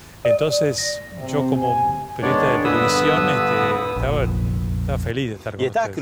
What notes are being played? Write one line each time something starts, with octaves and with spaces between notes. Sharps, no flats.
D5
A#6
C3
G#5
D#3 G#3 B3 D4 C#5 D5
G2 D3 B3 B4 D#6 E6
F1 A#1